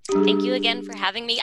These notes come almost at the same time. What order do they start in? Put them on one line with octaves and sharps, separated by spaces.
G4 D4 G3 G#4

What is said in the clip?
Thank you again for having me.